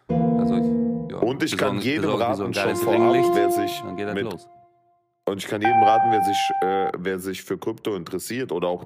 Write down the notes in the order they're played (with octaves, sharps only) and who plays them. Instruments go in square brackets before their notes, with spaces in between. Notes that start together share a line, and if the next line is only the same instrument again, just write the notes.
[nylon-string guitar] D2 E3 A#3 B4 F5
[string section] F4
[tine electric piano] G5